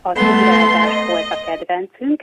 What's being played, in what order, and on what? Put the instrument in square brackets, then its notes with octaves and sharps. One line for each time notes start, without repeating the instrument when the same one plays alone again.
[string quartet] A3 B3 C6
D#5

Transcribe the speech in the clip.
a túrázás volt a kedvencünk,